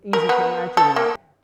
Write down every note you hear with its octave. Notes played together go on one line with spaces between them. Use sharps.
A#4
B3
A4
A#3